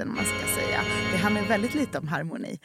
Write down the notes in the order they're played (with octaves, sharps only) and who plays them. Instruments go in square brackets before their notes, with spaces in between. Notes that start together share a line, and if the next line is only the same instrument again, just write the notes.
[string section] A1 F#2 G#3 C5 F6 C#7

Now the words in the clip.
än man ska säga. Det handlar väldigt lite om harmoni.